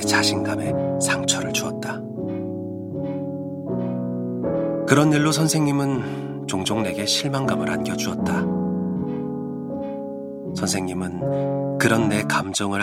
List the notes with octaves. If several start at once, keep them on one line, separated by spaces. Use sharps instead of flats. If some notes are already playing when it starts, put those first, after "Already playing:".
Already playing: G#2 G#3 C#4 E4 G#4
C#3 F#3 C#4
B2 A3 E4 G#4
G#2 F#3 C#4 F#4
D3 F#3 C#4
B2 F#3 B3 E4
E3 G#3 D4 A4 C#5
G#3 D4 G#4 C#5
C#3 G#3 D4 F#4
G#3 D4 A4 C#5
B2 A3 D4 F#4
F#2 E3 G#3 B3
D3 G#3 B3
G#3 C#4 G#4 C#5
F#2 D3 F#3
C#3 F#3 C#4 G#4
D3 A3 D4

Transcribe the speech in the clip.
자신감에 상처를 주었다. 그런 일로 선생님은 종종 내게 실망감을 안겨주었다. 선생님은 그런 내 감정을